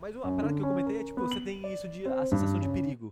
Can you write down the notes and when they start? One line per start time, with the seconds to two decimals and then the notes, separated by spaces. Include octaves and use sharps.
0.24 F#2
0.42 D3
0.63 C#4
0.86 A#4
1.17 B3
1.31 F#7
1.64 D5
2.05 C4
2.32 G2
2.62 C#3